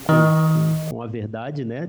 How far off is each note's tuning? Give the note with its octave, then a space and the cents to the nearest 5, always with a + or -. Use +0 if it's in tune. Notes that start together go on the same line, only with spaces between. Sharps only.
D#3 +45 D#5 +0